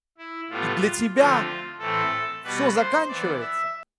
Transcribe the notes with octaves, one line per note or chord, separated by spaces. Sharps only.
E4
A2 G3 B3 F4
D3 F3 A3 C4 F4
A2 E3 A3 C4 A4
B2 G3 B3 B4
C5
E3 B3 D5
E5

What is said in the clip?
И для тебя все заканчивается.